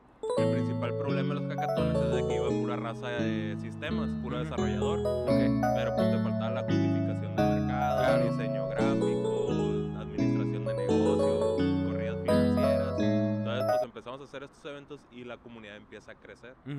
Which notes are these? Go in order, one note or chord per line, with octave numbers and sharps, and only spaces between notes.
A4
B4
A2 E3 B3 A4 C#5
C#3 F#3 C#4
F#5
E5
E2 C#3 E3 A3 B4 D#5
A4 C#5
F#4 A4
F#4 A4
B2 A3 D#4 G#4
G#2 D#3 A3 E4
D#2 D#3 A3
E2 B2 G#3 F#4
G#4
B4 D#5
C#2 B2 A3 C#4 C#5 E5
D#5 F#5
A2 F#3 A3 C#5 E5
G#2 D#3 F#3 C#4 E4
E2 C#3 G#3 D#4 D#5 F#5
F#5
E5
D#5 F#5
C#3 E3 B3 C#5 E5
B2 F#3 A3 C#4 E4 A4 C#5
G#4 B4
A4
G#4
D#2 D#3 G#3 D#4 F#4
G#4
B2 G#3 C#4 E4
C#5
B4
F#2 E3 A3 D#4 F#4 A4
G#4 B4
C#5
G#4 B4
A4 C#5
F#2 D#3 F#3 C#4
F#2 E3 G#3 B3 B4 D#5
D#5
C#5 E5
A2 G#3 D#4
E5
D#5 F#5